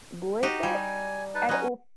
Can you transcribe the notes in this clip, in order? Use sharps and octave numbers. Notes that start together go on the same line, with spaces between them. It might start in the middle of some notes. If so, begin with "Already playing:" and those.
D#4 F#4 G4
G3 G#5
D#4 B4 A5
F#3 C#4 D#4 B4 D#5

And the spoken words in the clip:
gue itu RU